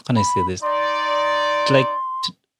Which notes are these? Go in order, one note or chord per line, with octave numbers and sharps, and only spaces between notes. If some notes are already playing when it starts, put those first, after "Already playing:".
B5
D#4 D5 C6